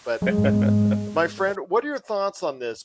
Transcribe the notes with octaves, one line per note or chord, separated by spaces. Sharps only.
F#3 G#3
G#2
B3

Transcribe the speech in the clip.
But my friend, what are your thoughts on this?